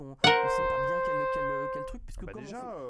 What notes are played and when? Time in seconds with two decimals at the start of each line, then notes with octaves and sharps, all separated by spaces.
0.24 A#4 C5 F#5